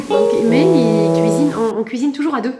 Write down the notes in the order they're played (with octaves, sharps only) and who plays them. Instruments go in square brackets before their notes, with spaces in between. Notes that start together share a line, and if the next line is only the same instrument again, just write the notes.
[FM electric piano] G#4 A#4 C#5
[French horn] E3